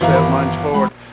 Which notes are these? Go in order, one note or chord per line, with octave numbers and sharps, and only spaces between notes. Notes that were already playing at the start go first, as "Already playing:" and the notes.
G1 D#3 E3 E4 F5 A#5
G4 A#4 B5
G#3 B5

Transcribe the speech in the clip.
said, lunged forward.